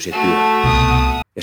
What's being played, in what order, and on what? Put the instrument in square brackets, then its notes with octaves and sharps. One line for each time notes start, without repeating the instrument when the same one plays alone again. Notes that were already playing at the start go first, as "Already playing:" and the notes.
[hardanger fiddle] A3 [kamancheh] F#4 A4
[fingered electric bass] C2 B2 [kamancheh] F#5 D#6